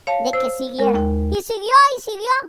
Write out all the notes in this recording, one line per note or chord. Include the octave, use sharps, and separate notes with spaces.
C#5 F5 A5
C5 E6
G#3 A#4
D#2 G5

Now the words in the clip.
de que siguiera. Y siguió y siguió,